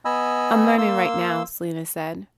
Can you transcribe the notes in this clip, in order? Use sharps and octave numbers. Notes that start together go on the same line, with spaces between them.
B3 D#5 G#5 B5 E6
A#3 C6 E6